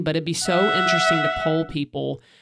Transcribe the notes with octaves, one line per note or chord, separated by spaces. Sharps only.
E5 F#5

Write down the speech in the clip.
But it'd be so interesting to poll people